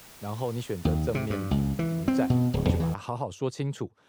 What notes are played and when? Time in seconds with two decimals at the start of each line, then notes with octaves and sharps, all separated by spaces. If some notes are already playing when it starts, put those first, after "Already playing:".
0.85 D#2
1.15 C3
1.30 G2
1.51 C#2
1.79 E3
2.08 C4
2.30 B2
2.54 D1
2.69 E2
2.80 E3